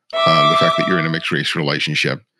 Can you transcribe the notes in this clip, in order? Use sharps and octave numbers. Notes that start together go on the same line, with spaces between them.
E5 D6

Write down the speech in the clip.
um, the fact that you're in a mixed race relationship